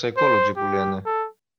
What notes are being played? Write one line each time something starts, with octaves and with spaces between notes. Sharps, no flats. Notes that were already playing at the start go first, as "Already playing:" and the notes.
C5
G4
A4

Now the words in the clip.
psychology που λένε.